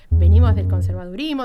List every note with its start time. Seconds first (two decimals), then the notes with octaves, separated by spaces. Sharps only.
0.11 E2
0.45 F#2